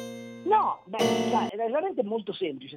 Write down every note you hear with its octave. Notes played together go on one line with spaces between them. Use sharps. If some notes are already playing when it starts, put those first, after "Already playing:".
Already playing: A#2 C5
A#1 A#2 F#3 A3 D4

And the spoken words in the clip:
No, beh, cioè, è veramente molto semplice.